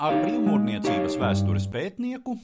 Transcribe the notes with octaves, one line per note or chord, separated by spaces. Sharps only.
D#4 G4 C#5 F5
G#3
D#4 G4 C#5 F5
G2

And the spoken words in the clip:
ar brīvmūrniecības vēstures pētnieku,